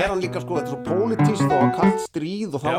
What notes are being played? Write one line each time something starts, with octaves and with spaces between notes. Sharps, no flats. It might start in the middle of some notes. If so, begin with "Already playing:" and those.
Already playing: G3
B2
B3
A2
D3 G3
C#3
F#4
B2
G3 A4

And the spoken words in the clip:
er hann líka sko, þetta er svo pólitíst og kallt stríð og það Já.